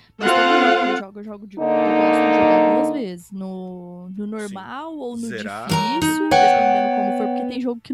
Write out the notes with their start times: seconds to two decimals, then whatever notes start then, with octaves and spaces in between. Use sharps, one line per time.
0.23 C4 F4 A4 F5 F#5
1.59 D3 A#3 D#4
5.69 F#3 A#4 A#5
6.02 D#4
6.31 B3 C#5 F#5 G5